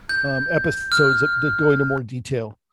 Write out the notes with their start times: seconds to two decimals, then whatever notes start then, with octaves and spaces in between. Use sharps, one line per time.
0.09 G6
0.92 F6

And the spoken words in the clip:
um, episodes that, that go into more detail.